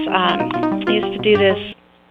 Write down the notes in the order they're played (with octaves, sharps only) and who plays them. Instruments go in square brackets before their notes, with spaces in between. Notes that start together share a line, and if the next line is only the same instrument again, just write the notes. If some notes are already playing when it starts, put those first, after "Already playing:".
Already playing: [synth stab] D#4
G3
G3
F4
B2 D#4
B2 F4
D#4
G3
B2 F4
G3
B2
G2 G4
G#3